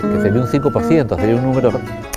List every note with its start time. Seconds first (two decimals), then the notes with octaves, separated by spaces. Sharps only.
0.03 G#2 D#3 G#3 A#3 F4
0.79 A#3
1.18 C4
1.56 A#1 G#2 F3